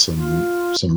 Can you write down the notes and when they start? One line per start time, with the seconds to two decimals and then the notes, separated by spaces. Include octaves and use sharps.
0.15 F4